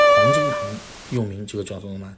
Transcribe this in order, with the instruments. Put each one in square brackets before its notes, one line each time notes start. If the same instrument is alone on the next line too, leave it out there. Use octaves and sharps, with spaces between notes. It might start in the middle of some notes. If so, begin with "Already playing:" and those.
Already playing: [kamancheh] D5